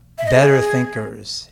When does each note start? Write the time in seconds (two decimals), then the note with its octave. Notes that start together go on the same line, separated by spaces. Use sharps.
0.18 E5
0.26 D#5
0.34 G#4